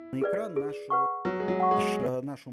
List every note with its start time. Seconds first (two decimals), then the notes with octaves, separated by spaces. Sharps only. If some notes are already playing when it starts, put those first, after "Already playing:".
Already playing: E4
0.21 G#4 B4 D5
0.56 G#4
0.90 B4 F#5 C#6
1.25 F#3 B4
1.40 G#3
1.48 F#3
1.60 F#5 C#6
1.71 G#3